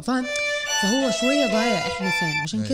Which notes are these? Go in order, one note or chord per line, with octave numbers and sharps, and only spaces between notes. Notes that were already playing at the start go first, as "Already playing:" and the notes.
D5
A5 F#6
E5
B4 F5
A5 D7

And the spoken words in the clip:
فاهم؟ فهو شوية ضايع إحنا فين. عشان أيوة.